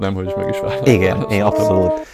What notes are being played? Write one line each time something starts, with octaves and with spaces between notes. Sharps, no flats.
G3
A3
D#4
D#4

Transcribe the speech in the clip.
Nem, hogy meg is választ, Igen, én abszolút.